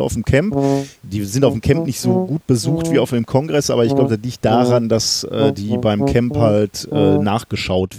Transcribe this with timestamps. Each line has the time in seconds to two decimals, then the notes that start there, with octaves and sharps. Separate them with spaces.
0.51 C#3
1.42 C#3
1.73 E3
2.04 F#3
2.64 E3
3.86 C#3
4.47 B2
5.39 C#3
5.69 B2
5.99 C#3
6.30 D3
6.92 D3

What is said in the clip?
auf dem Camp. Die sind auf dem Camp nicht so gut besucht wie auf dem Kongress, aber ich glaube, das liegt daran, dass äh, die beim Camp halt äh, nachgeschaut